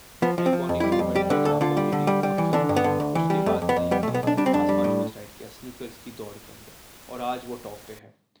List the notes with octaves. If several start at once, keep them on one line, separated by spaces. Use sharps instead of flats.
F3 B3
F3
C4
F3
F2
G3 E4
F4
F2
G3 G4
D3 B4
D2 A4
D3 F4
G3
D3
G3
G3
E3
D3 D4
G2
B3
D3
D2
E3
G3
F2 A3
F2
B3
F2
G3 B3
A3
B1
B3
B1 D4
G3 D4
C4
F2 D4
G3
A2